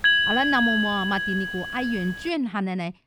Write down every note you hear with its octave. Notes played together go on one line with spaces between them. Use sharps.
G#6 F#7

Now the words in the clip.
啊啦那么么嘛的那个爱元券哈那呢？